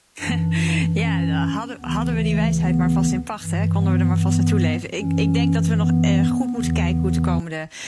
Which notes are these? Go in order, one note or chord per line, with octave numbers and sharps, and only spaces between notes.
F#2 E3 D4
C#4
D2 C#3 E3 B3
A3
B3
G2 E3
B3
B3
F#2 E3 C#4
B3
E2 C#3 E3